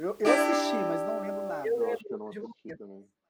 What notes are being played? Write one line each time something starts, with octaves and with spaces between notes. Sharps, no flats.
D4 E4 G4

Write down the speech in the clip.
Eu, eu assisti, mas não lembro nada. Eu, eu acho que eu não assisti também.